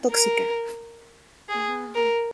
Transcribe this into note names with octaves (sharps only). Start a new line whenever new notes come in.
A#4
G#4
A#4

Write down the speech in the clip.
tóxica? Ah,